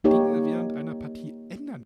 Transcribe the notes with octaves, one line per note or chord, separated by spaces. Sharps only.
A#3 D#4 G4 C#5